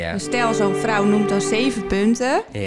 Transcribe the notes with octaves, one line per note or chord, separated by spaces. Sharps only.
D3 F#3 B3 G4